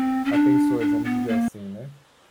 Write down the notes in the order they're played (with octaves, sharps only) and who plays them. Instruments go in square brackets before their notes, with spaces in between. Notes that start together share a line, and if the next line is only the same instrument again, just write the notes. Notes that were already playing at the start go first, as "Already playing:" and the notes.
Already playing: [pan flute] C4
C#4
D4
D4
B3
A#3